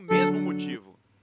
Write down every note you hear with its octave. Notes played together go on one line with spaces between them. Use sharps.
D3 F#3 A4